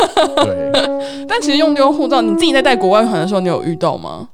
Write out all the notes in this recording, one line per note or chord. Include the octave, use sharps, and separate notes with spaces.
C#4
D4
E4
F#4